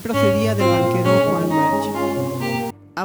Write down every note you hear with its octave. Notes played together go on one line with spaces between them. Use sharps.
G#2 C#4
G#2
C4 F4
A#2
G#3 C#4
D#3
C#4 D#4
G#3
C#4 F4
C3
A#3 G4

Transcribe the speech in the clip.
procedía del banquero Juan March. A